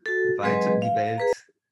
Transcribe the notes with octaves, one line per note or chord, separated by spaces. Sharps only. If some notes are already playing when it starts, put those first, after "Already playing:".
F#4 A4
F#3 G#3 C4 G#4 B4 D#5
F5
G#4 B4 A#5